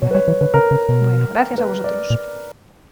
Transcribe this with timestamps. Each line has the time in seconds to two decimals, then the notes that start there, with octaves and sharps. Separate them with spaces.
0.02 B2 C#5
0.11 B4
0.14 G3 C#5
0.28 E3 B4
0.41 D3 B4
0.54 C#3 A#4
0.71 C#3
0.89 B2
1.58 B4
1.84 D5
2.10 A#2